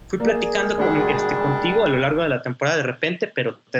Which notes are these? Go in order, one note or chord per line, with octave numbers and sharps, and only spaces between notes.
A#3 G#4 D5
G#1 G#2 G3 D4 F#4